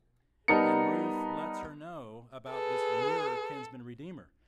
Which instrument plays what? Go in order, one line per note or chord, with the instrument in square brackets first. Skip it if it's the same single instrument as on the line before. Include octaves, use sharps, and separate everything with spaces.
[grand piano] G3 B3 D#4 A#4 A5 C#7
[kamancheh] G#4 B4 [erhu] A4